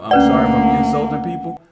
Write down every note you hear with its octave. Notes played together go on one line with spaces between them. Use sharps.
D2 A#3 C#4 B4 D5 F#5